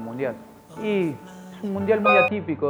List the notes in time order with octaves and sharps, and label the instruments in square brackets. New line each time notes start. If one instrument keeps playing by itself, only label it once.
[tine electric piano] C5 F#5 [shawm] D#6